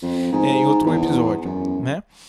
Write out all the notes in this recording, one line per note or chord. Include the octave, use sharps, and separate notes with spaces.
F2
G#2
E2
F#2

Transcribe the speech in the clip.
é, em outro episódio. Né?